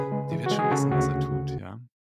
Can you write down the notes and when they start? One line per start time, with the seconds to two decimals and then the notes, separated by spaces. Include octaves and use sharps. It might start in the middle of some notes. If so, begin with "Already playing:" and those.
Already playing: C#3 G#4 B4
0.12 G#3
0.32 E3
0.46 F#4
0.52 G#3
0.59 G#4
0.71 C#3 F#4 A4
0.91 D2 F#4